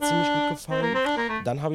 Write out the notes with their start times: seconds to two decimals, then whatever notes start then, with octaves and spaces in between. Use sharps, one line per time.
0.02 D4
0.71 C4
0.82 A#3
0.94 C4
1.06 D4
1.17 A#3
1.29 A3